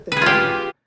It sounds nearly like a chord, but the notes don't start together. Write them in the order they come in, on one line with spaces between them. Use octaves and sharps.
B4 G#4 F4 G4